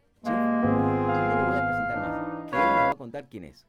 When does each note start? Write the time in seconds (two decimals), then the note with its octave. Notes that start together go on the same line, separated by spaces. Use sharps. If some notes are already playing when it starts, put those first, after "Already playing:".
0.24 G2 G#3 A#3
0.63 G#1 B3 C4 F4 G#4
1.08 F5
1.93 E3 D4 D#4
2.53 C#2 B4 C#5 F5